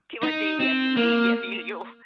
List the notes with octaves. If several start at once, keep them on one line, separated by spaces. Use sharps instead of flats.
D#4
C4
A#3